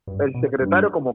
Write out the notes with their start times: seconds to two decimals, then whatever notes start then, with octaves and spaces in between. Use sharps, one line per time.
0.07 G2
0.35 B2
0.61 G2